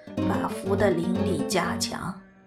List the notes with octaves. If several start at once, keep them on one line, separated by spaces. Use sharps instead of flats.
D4
G2 F#3 C4 D#4
A3 C4
A3
G2 F#3 A#3
A#3
A#3
A#3
F#2 F#3 A3 C4
A3 C4
A3 C4
A3
F#2 F#3 A#3
A#3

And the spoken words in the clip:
把符的灵力加强，